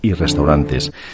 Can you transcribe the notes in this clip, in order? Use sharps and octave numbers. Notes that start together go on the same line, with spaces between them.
F2 D3 F3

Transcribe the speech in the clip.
y restaurantes.